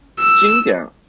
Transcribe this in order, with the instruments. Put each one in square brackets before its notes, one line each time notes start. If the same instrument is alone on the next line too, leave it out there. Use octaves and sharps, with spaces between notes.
[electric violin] E6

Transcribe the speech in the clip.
经典